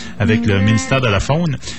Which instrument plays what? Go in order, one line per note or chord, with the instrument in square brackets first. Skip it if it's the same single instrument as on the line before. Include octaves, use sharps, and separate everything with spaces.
[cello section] A#3
C4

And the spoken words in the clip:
avec le ministère de la Faune,